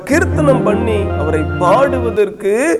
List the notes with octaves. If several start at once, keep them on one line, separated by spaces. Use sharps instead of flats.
F2 C4
D#3 D4
G4
G3 F4
F2 G4
C5
F2
D#5
F2 F5
F2
D3
F3 D#5
F2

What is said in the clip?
கீர்த்தனம் பண்ணி அவரை பாடுவதற்கு